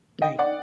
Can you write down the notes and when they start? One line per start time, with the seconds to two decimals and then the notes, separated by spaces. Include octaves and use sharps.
0.22 D#5 G5
0.39 D5 F#5